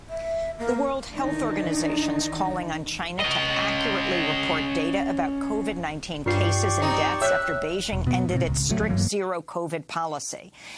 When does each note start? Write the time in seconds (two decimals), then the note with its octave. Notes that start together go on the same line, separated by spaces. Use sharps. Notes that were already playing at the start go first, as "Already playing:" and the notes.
0.09 E5
0.59 A#3
1.15 D#3 E3 D4 D#4
3.20 C#4 D#5
6.26 G2 F4 G4 B4 D5 F5 C#6 C7
6.82 C4 D#4 G5
7.22 C#5 E5 G5 E6 F#6
7.93 E1
8.07 B2 B3
8.29 A2 C3
8.48 C#2
8.69 A1 D2 F#3 A3
8.89 G2 E3 F#3 A#3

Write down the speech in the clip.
The World Health Organization is calling on China to accurately report data about COVID 19 cases and deaths after Beijing ended its strict zero COVID policy.